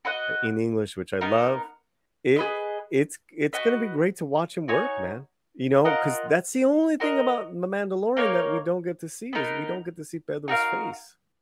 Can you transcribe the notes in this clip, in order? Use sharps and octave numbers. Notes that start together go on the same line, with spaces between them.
F#4 B4 D#5 F#5
B3 D#4 A#4
G#4 B4 D#5
F#4 B4 D#5
D#4 F#4 C#5 G#5
F4 A#4 D#5 F#5
F#4 A#4 D#5
A#3 D#4 A#4 C#5
B3 D#4 A#4
D#4 F#4 A#4 F5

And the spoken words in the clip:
in English, which I love. It it's it's gonna be great to watch him work, man. You know, because that's the only thing about the Mandalorian that we don't get to see is we don't get to see Pedro's face